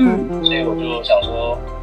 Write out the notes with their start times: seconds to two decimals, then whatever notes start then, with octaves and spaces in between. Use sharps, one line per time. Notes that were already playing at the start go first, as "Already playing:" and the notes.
0.05 F#3
0.17 C3
0.29 F3
0.41 E3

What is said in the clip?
嗯。所以我就想说，